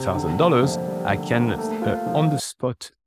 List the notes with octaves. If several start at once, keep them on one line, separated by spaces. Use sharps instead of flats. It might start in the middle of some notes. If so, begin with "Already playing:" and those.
Already playing: C3
D3
A#3
F2
G3
D3
A#3
A3
F4
F3